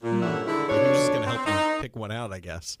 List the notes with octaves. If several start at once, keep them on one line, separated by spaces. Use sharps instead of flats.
A#2
G2 C#4 E4 A4 E5 F#5
D3 D#3 G#3 E4
F2 B2 D4 C#5
C4
D#4